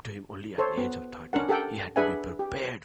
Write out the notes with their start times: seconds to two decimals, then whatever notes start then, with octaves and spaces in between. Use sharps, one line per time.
0.58 A4 C5 C#5
0.78 B3
1.33 C#4 D4 A#4 F#5
1.49 G4 A4 A#4 F#5 G5
1.96 D4 G#4 B4 E5 F#5 G#5
2.39 G4